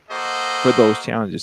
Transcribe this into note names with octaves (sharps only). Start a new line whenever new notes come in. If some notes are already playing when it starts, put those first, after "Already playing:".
A#3 F#4 A4 C5 D#5